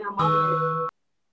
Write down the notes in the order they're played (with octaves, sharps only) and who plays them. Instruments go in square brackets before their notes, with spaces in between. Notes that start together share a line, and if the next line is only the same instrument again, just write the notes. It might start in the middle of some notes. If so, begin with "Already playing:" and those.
[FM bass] D#3 [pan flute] B4 [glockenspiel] C#6 E6